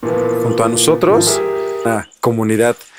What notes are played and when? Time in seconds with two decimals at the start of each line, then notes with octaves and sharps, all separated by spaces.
0.03 A#2 E3 F3 A#3 B3
1.09 G#2 D#3 F3
1.26 G4 G#4 A#4 E5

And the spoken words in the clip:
junto a nosotros, la comunidad